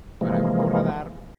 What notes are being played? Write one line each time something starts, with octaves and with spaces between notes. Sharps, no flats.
C3 E3 F3 G#3 A#3